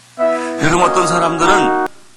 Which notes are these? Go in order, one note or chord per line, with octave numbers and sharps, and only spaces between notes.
B3 E4 E5
A#3 C#4 F#4 D#5
A#3 D#4 F#4